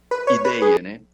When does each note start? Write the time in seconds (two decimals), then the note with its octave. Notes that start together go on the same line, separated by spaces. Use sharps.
0.11 B4
0.27 C#5
0.45 B4
0.62 G#4